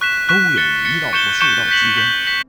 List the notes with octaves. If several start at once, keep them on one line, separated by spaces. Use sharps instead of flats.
C#6 F#6 B6 E7
C#6 F#6 B6 E7
A6 C#7 G7
A6 C#7 G7
C#6 G6 C#7 E7 G7
C#6 G6 C#7 E7 G7
G6 B6 F#7
G6 B6 F#7
B6 F#7